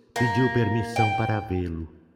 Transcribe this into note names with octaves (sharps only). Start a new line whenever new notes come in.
A#3
G5